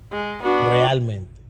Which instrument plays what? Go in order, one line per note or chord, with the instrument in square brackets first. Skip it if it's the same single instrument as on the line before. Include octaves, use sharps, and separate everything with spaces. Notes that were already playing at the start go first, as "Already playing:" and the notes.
[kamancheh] G#3
[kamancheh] B3 D4 [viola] F#4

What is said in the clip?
Realmente.